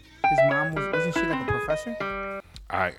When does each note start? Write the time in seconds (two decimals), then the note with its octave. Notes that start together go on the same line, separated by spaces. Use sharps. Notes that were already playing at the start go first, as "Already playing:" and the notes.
0.24 G5
0.38 E5
0.51 C#5
0.76 G3
0.93 B4
1.16 E4
1.33 C4
1.48 G#4
1.70 D#5
2.00 G3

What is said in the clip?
His mom was wasn't she like a professor? I